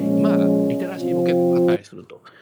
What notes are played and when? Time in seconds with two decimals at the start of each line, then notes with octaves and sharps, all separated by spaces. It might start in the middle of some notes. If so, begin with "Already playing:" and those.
Already playing: A#2 F3 G#3 C#4
0.98 C3 F3 C4 F4